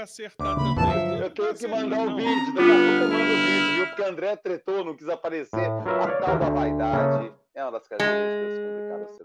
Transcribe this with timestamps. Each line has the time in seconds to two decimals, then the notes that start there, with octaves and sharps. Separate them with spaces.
0.39 D2 D6
0.57 C#3 A#3 B5
0.76 A#1 E2 C3 E3 F3 A5
0.88 G2 D3 F3 F#3 E5
1.73 C2
2.25 C4 C#4 A#5
2.58 G1 B3 F4 F6
3.11 E4
5.53 A2
5.86 F#3 F4 A#4 B4 E5
6.07 C#5 D5 F5
6.27 D#2 E3 A#3 A#4
6.41 D2
6.93 C#3 A3 A#3 C#4
8.00 G#3